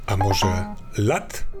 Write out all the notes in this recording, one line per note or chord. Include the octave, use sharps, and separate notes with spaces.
G#5
A5
G#3 A#5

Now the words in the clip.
A może lat